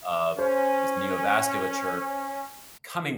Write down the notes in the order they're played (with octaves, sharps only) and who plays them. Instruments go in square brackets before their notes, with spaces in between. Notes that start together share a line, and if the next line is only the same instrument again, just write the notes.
[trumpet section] C#4 [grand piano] C5